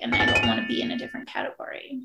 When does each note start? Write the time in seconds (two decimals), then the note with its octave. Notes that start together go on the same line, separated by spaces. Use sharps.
0.12 C#7
0.20 A6
0.28 F#7
0.35 D#7
0.43 F7